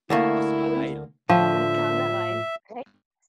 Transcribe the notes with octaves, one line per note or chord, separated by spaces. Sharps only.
D2 A3 A#3 E4
A2 D3 F3 E5